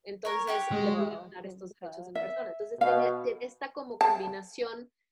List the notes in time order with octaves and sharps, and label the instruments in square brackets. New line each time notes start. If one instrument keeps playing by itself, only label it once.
[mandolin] A#4 C#5
G4 C#5 F#5
[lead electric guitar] G#3
[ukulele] E5
[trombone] B2 [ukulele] F5
[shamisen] A5